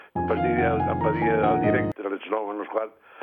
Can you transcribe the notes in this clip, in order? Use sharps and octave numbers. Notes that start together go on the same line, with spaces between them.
F2 G#5
D#3 F5
F1 F#5
F2 G#5
D#3 A#5
A#3 G#5
A#1 F#5
G#2 D#5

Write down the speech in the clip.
em, vas dir, em va dir al directe, a les 9 en les 4,